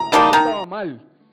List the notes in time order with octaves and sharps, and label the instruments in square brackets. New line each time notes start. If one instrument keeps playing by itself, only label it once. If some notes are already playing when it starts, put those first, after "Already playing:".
Already playing: [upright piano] A#5
[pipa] G3 A#3 D#4 [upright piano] A5
[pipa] D#3 [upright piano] A#5